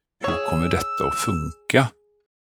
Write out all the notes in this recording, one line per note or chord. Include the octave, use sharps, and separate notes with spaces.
G#4 C#5 E6